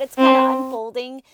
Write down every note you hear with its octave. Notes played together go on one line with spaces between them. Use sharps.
C4